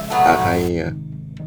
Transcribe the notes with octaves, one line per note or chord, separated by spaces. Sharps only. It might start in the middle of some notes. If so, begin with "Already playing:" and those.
Already playing: E5
B2 F#3 A3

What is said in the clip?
a rainha,